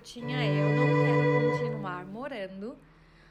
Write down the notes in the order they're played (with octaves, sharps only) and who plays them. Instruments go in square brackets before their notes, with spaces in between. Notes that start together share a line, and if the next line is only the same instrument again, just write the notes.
[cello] D3 B4